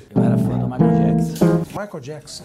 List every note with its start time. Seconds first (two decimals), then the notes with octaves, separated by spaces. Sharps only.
0.16 A1 B2 G3 A3
0.44 B1
0.79 C#2 E3 A3 A#3
1.41 E3 F3 G#3